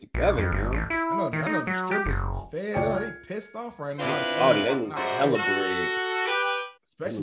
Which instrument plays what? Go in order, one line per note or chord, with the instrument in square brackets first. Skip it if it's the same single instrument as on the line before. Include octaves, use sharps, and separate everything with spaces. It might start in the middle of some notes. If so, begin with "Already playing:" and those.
[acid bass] A#1
F2
G1
A1
E4
D#3
D#4
F#3
G4
F#1
[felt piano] C#2 C#5 D5 G5 C#7
F6 G#6
[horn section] C4 D4 E4 F4 B4
F#2 G3 G#3 F#4 C5 E5
F#4 A4
G4 B4 G5